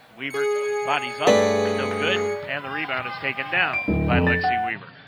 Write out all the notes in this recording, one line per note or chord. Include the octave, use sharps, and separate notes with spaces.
G#4 C#7
G2 A3 B4 D5
D7
D1
F2
A6
F#5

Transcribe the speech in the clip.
Weaver bodies up, no good, and the rebound is taken down by Lexi Weaver.